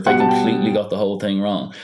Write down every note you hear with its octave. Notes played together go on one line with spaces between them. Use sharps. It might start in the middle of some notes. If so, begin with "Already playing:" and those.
B2 G3 F#5
A5
G5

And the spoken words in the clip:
They completely got the whole thing wrong.